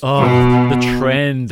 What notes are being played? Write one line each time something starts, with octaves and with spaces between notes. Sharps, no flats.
B2